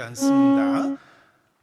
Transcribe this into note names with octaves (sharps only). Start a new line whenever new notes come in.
C#4